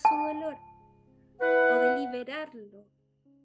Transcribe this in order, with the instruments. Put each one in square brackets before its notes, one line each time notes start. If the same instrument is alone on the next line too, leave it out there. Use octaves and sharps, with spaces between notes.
[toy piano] A5
[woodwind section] E4 B4 F#5